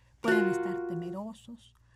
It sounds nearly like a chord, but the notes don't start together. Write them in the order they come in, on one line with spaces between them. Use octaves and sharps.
A#4 F#4 F4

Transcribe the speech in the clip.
pueden estar temerosos,